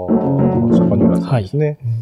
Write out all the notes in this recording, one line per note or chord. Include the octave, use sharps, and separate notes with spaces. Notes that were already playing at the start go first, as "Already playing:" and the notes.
F#3 A3
C#3
F#3 A3
A#2
F3 A3 C#4
A#2
F3 A3 C#4